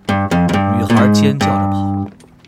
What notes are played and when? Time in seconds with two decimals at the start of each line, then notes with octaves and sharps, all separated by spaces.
0.09 G2
0.31 F2
0.49 F2
0.53 G2
0.90 A#2
0.97 G#2
1.41 G2